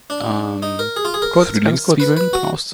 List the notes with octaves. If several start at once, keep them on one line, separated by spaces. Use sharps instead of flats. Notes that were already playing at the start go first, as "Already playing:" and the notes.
D4
D#4
A#4
G#4
F4
G#4
A#4
B4
B4
F#4